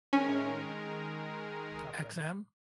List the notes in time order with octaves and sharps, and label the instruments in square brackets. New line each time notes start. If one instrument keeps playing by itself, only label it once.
[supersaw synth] D#3 G#3 A#4 [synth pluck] C#4